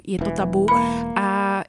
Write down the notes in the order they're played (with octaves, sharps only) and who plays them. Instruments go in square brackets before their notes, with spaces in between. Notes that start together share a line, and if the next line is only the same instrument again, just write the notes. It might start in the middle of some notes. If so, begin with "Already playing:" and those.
[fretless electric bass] E1 E3
[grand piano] A#3 C#7 [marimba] B5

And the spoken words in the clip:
je to tabu a